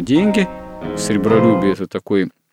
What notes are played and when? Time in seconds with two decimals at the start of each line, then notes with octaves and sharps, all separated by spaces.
0.15 F#3 C4 D#4
0.82 E2 G#2
1.27 C3 F3 B4 C5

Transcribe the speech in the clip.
деньги. Сребролюбие– это такой